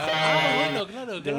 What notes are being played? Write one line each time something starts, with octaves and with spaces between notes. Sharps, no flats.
D#5 G5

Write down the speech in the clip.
Ah, ahí, bueno, claro, De claro.